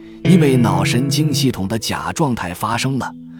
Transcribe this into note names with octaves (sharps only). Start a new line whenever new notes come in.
C#3 E3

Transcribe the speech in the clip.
因为脑神经系统的假状态发生了。